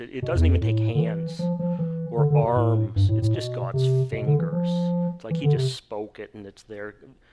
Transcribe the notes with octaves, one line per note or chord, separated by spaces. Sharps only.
B2
E2
F2
A2
D3
E3
F3
F3
E3
D3
D3
B2
A2
G2
A2
A2
B2
C3
B2
D3
E3
F3
E3
D3
C3